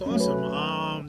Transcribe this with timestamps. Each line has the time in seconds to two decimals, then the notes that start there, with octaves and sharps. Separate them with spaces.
0.06 C#4
0.11 F#3
0.15 A3
0.20 B4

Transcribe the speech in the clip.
awesome. Um,